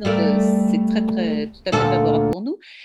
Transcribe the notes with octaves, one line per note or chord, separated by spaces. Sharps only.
G3 A3 A#4
D2 A#2 A4